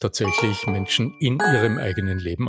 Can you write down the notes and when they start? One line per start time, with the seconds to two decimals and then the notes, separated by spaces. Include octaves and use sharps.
0.24 G#4 C#6 D7
0.38 A#4
0.68 D3
1.40 F#4 G#4 F#6 G#6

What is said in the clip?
tatsächlich, Menschen in ihrem eigenen Leben